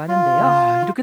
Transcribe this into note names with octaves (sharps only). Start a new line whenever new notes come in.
F4